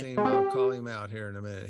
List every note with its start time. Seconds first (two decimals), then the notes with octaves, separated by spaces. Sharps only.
0.17 G#3
0.25 C4
0.33 G4